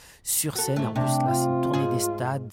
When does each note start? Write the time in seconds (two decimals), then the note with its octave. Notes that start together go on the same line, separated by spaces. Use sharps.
0.55 F#4 A4
0.76 G#2 A3
0.96 C3 D4
1.27 F4
1.73 G#2 G#4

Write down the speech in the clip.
sur scène. En plus là, c'est une tournée des stades.